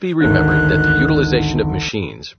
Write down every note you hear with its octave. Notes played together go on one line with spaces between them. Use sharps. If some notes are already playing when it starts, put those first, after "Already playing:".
G#1 D2 F#6